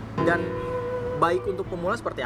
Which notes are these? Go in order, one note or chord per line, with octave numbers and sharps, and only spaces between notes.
F#2 E3 B4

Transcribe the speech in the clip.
dan baik untuk pemula seperti